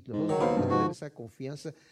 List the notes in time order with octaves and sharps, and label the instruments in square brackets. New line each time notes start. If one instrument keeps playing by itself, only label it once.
[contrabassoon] G#2
[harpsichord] D#3 [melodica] F#3
[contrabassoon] D#2 [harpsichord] B2 [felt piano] C5 F5 B5
[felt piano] G2 C3
[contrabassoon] G#2 [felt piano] F3 [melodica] F#4